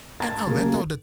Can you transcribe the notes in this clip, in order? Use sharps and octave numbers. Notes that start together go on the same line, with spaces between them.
A5 A#5 G#6 A6
C#3 F#3 A#3 G4 G#4 A#4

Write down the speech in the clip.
En a wethouder